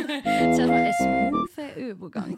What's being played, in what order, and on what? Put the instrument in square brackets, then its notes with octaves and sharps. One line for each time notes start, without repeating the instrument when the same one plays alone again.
[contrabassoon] G#1 [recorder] F5
[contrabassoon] E2
[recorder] F5
[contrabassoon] C2
[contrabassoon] D#1 [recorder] D6